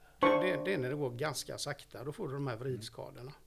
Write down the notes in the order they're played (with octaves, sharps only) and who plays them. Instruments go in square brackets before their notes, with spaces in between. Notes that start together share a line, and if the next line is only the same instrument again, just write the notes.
[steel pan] D4 C5 C#6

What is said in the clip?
det, det, det är när det går ganska sakta. Då får du de här vridskadorna.